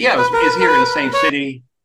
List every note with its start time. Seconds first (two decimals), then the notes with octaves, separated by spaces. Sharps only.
0.18 B4
0.33 A#4
0.42 B4
0.61 A#4
0.67 B4
1.14 C#5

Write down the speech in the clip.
Yeah, is here in the same city.